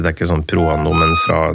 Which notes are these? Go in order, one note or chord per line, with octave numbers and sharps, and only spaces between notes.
F5
D#6